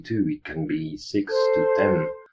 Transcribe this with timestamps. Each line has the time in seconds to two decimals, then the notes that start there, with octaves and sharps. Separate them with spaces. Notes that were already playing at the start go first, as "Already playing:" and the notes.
1.30 A4 C5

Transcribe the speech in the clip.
too. It can be six to ten